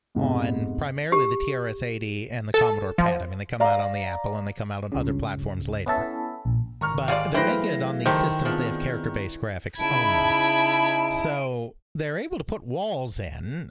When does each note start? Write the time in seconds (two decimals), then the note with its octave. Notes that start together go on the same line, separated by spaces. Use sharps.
0.15 F2 G#2 C3 B3
1.12 G4
2.54 A4
2.98 F3
3.60 D5 F5 A#5
4.92 C#2 G2 C#3
5.86 B3 C#4 E4 A4 E5
6.45 A#1
6.81 G1 G#2 D#3 A#5 C#6 F6
7.08 G3 G#3 D5 F5
7.34 E3 F#3 A3 G#4 B4 C5 G5 A#6
8.06 D#3 G4 A4 C5
8.45 F3 B3 C4 D4 G#4
9.79 C#3 D#4 E4 A5 B5 G#6 D7